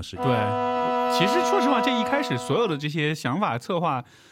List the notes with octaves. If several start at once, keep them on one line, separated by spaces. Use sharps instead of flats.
B3 E5